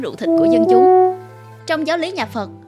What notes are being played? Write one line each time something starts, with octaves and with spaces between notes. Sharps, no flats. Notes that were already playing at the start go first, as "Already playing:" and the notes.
E4
F#4